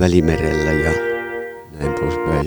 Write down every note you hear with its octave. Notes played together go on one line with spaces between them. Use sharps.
A#2 A#3 G4 A#4
D3 A#3 F4